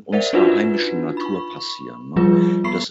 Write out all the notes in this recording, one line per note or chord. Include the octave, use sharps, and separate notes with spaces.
A#4 C5 D5 E5 F#5
D4 D#4 F4 F#4 B4 F#5
B5 C#6
F3 G3 F4 G#4 B4
B3 B5 C#6 C7